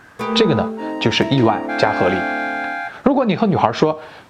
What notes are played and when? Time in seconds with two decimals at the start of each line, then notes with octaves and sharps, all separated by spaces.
0.19 A3 G4 G#4 A#4 B4
0.78 C4 D#4 A#5
1.22 A3 C4 D4 E4
1.68 F5 G5 G#5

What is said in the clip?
这个呢，就是意外加合理。如果你和女孩说，